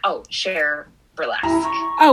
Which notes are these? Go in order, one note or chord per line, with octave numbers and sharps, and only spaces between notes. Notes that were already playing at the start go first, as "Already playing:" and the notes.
E4 A#5
C#6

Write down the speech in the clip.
oh, Cher burlesque. Oh,